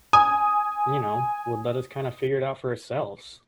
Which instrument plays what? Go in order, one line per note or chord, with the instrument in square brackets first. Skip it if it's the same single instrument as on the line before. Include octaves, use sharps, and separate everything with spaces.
[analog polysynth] G#5 [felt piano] D#6